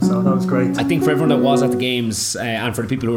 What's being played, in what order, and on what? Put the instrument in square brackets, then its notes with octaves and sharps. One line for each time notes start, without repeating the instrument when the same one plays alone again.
[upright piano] F#3
F#3
C#4
C#4
F#4
B3
F#4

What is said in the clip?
So that was great. I think for everyone that was at the games uh, and for the people who